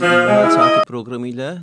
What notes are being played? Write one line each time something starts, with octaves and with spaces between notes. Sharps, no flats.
F3
G#3
E4
D#5